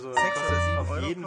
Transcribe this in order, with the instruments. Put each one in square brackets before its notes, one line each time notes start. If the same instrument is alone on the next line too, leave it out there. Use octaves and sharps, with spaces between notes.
[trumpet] D5 [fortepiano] A#5
[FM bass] F2